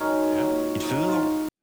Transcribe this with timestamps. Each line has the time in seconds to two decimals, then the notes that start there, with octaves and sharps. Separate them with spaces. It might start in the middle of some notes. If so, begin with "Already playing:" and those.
Already playing: F#2 D#3 G#3 C#4
0.32 A#2 F#3
0.83 G#2 F#3 D#4
1.08 F4